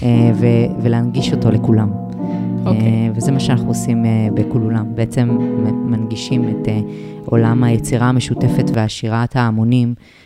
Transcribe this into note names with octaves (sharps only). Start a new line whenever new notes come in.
D#3 F#3 D4 F4
A#2 F#3 B3 F4
A#2 F#3 D4
A#2 F#3 A#3 F4
B2 A#3 D#4
B2 G#3 B3
D#3 G#3 B3
D3 G#3 D#4
D3 F#3 B3 D4 F4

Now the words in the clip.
ולהנגיש אותו לכולם. אוקיי. אה, וזה מה שאנחנו עושים אה, בכולולם. בעצם מנגישים את אה, עולם היצירה המשותפת והשירת ההמונים